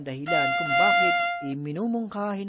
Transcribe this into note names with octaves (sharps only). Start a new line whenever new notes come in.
F5
F5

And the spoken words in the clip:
dahilan kung bakit iminumungkahi